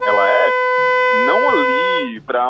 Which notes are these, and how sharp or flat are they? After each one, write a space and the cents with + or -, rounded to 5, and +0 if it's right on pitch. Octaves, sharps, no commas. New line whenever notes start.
B4 +35